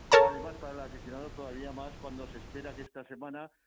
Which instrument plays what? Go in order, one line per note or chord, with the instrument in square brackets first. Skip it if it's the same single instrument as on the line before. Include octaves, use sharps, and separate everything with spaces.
[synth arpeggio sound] A4 A#4 C#5 A5 A#5